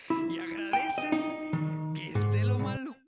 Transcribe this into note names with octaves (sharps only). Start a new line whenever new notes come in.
E4
G5
D#5
D#4
D#3
G#2
C2